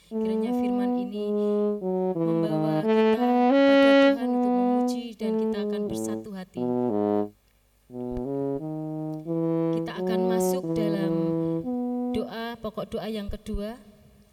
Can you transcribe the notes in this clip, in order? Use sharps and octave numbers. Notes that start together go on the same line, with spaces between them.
A3
B3
G#3
F#3
E3
D#3
A3
B3
C#4
B3
A3
G#3
A2
B2
G#2
B2
C#3
D#3
E3
F#3
E3
E3
B3